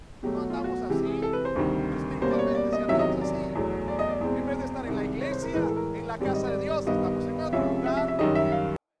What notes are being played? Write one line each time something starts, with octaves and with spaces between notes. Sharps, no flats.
B2 F#3 A3 G4
F#4
F4
F#4
C3 E3 G#3 G4
G#4
A4
B4
C5
D2 C3 D#3 G3
B2 G3 A#3 C#4 C5
D5
C#5
D5
D#5
E2 C3 D#3 F#3 E5
D#5
D5
E2 B2 F#3 A3
D5
D#5
D5
E2 B2 G#3 C4
C2 C3 D#3 G#3
C#5
C5
A#4
A2 E3 G#3 B4
A#4
A4
A#4
G#2 D#3 G3 C4 D5
D#5
D5
G2 D#3 G3 B3 D#5
C#2 C3 F3 G#3 C#4 E5
E5
E5
E5
F#2 D#3 G3 D#5
E5
F5